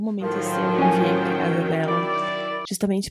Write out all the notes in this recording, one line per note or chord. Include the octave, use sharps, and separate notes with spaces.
A2 D#3 F3 F#3 A#4 G5
C#4 F#4 G#5
E4 D5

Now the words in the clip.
momento esse ano, enviei para casa dela, justamente